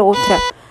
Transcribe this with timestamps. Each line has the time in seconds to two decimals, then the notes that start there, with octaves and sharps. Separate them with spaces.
0.13 B4